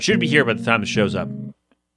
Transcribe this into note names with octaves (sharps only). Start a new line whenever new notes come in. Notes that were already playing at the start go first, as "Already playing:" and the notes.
B2 F#3 A3 A#3
C3 D#3 G#3